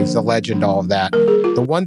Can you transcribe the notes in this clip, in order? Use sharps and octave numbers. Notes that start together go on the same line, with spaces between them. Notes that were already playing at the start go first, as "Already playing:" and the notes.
Already playing: D3 F3 A#3 D4 C5
D3 F3 A#3 D4
D#3 G3 A#3 A#4
G#4
F4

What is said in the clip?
He's a legend, all of that. The one